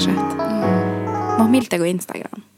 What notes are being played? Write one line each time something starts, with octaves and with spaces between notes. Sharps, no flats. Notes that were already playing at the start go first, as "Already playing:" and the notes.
Already playing: F#2 D#3 F#3
G#4
E4
G#2 F#3 B3 E4 F#4
A4
G#4
F#4
G#4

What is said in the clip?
sett. Mm. Mä miltä kuin Instagram.